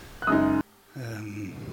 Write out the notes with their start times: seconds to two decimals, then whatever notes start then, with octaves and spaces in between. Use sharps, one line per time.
0.22 F#6
0.27 F#2 C#3 G#3 D#4 D#6